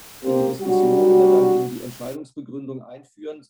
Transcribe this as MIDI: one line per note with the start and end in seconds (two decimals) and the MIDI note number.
0.24 0.49 58
0.24 0.49 60
0.24 0.49 67
0.24 0.49 72
0.61 1.66 54
0.61 1.66 55
0.61 1.66 62
0.61 1.66 66